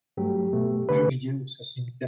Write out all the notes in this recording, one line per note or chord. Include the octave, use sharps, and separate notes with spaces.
G2 F#3 A3 G4
B2 A3
D3 A3 B4